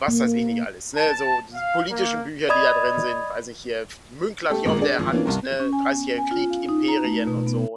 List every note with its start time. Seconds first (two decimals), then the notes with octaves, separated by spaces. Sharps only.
0.08 A#3
0.96 A5
1.54 F5
1.91 A#3
2.49 D5 D#5 B5 D#6 G#6
4.50 A3 G4 A4
4.65 G#1 A#2 G#3 A#4 F#7
4.81 D4 G#4 D5
4.99 G#1 F3
5.12 E3 A#3 C#4 D4 F4
5.26 C2 G2 A#4
5.60 C#4
5.73 G#5
5.90 B3
6.18 G#5
6.31 F4
6.50 F5
6.69 D#4
6.88 A#5
7.05 A3
7.27 B2
7.47 B3